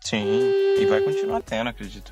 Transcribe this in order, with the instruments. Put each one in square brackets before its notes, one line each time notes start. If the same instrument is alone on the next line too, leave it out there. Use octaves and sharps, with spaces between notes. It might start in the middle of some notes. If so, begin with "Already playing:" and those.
[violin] G4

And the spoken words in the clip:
Sim, e vai continuar tendo, acredito.